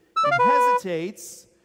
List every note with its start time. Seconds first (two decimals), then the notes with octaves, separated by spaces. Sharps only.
0.16 E6
0.24 D5
0.31 F5
0.39 B4